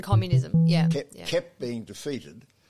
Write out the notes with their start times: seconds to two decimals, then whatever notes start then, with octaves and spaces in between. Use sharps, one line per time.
0.12 A2
0.32 C3
0.54 E3